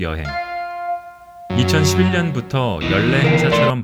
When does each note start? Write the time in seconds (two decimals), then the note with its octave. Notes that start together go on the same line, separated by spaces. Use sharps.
0.25 F4 F5
1.50 F#2
2.82 C2 B2 D#3 E3 D#5
3.24 B2 F3 A#4 F5 G5
3.52 D#2 A3 D5 C6